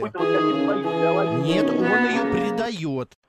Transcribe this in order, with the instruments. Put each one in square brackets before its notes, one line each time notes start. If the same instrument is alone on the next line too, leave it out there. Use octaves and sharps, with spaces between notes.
[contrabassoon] E3 [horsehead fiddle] G#4
[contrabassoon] D#3
C#3
[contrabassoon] E3 [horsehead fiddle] G#4
[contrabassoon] E3
[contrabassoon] D#3 [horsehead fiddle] C#4
[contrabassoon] B2
[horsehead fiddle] B3
[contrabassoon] B2
[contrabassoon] C#3 [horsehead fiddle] A#3